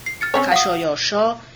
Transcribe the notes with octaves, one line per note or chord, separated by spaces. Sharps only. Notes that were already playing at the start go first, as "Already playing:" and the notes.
C7
F6 A6 C#7
C4 C#4 C#5
F#4 F5 F#5 D#6